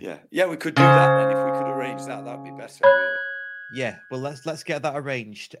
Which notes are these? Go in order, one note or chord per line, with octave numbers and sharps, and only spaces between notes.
C#3 C5
C#5 B5 F#6 G#6